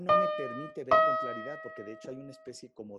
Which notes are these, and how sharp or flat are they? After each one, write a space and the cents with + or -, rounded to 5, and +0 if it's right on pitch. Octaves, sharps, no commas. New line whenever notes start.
D#5 -45
D#5 +40